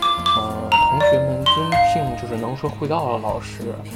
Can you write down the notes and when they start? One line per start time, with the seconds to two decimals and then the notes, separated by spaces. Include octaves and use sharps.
0.02 D6
0.26 D6
0.72 A#5
1.01 D5
1.46 C6
1.72 F5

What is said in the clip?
呃，同学们尊敬就是能说会道的老师。